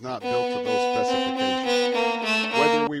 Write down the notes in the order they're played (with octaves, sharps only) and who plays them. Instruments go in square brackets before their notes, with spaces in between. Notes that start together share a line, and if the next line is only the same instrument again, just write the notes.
[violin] B3
B3
C4
C4
B3
A#3
A3
A#3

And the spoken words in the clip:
not built to those specifications. Whether we